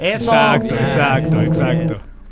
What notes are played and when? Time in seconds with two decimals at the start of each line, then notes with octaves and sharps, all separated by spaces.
0.21 A#3
0.52 A3
0.83 F3
1.14 D#3
1.25 E3
1.35 F3
1.46 E3
1.72 E3
1.77 D#3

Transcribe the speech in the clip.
Eso. Exacto, Bien, exacto, bien. exacto.